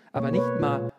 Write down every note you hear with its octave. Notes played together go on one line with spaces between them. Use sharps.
B2 A#3 C#5
B4
C#5
A#2 G#3 F4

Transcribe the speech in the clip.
aber nicht mal